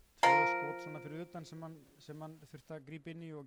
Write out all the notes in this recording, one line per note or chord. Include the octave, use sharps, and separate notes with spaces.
F3 A#4